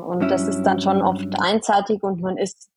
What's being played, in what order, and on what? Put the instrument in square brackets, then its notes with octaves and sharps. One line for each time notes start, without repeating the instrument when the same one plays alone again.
[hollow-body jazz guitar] G2 F#3 C#4 E4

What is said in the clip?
Und das ist dann schon oft einseitig und man isst